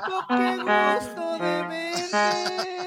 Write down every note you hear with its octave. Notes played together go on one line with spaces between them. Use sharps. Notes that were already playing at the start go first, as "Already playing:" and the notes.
B3
G#3
F3
G#3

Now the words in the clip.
qué gusto de verte.